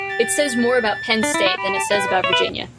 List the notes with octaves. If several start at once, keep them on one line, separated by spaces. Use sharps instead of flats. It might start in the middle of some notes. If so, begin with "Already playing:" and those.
Already playing: G4
A6
D4
E4
F#4
G4 B5
A5
B4 G5
D5
C#5 E5
B4